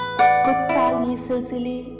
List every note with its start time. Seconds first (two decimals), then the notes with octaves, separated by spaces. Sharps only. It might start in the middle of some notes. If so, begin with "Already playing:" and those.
Already playing: B4
0.19 D5 F#5
0.44 D5
0.69 E4